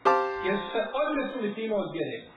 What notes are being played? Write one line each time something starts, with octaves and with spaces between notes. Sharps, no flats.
G4 C5 F5 A5 D6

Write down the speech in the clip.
Jer su se odresuli time od vjere.